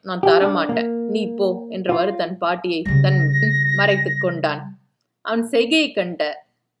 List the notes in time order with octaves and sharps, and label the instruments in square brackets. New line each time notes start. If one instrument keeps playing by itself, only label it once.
[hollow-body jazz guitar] G4
D4
A#3
F4
[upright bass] C#3 G3 [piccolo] A#6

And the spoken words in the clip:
நான் தர மாட்டேன் நீ போ என்றவாறு தன் பாட்டியை தன் மறைத்து கொண்டான். அவன் செய்கையை கண்ட